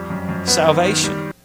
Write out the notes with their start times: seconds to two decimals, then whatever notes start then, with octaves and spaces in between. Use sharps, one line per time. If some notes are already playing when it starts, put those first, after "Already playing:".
Already playing: F2 G3
0.10 F#2
0.29 F#2
0.48 B3
0.66 D#4
0.85 D#3
1.04 G3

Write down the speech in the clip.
salvation